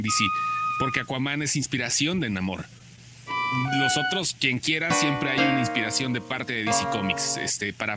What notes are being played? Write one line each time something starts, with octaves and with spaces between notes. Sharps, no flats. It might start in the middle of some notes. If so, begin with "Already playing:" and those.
D#6
B5 D6
F#5 F#6
D4 F#4 B4 G5
A#3 D#4 C5 C#5 F5
C#3 A#3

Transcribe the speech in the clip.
DC, porque Aquaman es inspiración de Namor. Los otros, quien quiera, siempre hay una inspiración de parte de DC Comics este, para